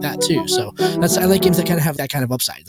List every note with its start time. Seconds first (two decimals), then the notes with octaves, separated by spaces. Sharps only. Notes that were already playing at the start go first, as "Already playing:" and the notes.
Already playing: D3 F#3
0.17 B4
0.33 E4
0.49 F#4
0.79 E3 G3 F#4
0.94 E4
0.98 G3
1.09 F#3 A3 F#4
1.26 G4
1.40 E3 G3 F#4